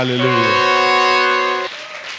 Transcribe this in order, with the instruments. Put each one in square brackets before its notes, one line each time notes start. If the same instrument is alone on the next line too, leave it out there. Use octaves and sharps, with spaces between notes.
[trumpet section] B3 F#4 C5 C#5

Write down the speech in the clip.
Aleluya.